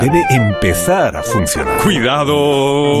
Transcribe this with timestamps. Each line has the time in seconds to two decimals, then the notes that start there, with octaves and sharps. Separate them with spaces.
0.07 G5
0.11 A5
0.24 G5
0.36 E5
0.50 D5
1.14 D5
1.31 C5
1.39 D5
1.55 G4
1.64 A4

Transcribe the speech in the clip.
Debe empezar a funcionar. ¡Cuidado!